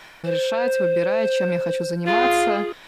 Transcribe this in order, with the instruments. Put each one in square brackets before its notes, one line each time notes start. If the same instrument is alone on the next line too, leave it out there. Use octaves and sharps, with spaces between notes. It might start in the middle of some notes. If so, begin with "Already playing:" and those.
[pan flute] C5
[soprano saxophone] F4 [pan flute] G#4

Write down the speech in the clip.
решать, выбирать, чем я хочу заниматься.